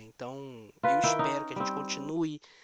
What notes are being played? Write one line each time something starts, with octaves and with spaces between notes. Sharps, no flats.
F4 B4
D#3 E4 G5
C#4 D#4
G3 C4